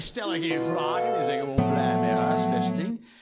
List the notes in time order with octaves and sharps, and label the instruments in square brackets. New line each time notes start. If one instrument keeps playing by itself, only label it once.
[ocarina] E4
[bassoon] B2 [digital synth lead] F4
[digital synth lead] A4 [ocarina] F5
[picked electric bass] A2 F3 B3 [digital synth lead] F#3 [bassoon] A3 [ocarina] F#5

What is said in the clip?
stellen geen vragen. Die zijn gewoon blij met huisvesting.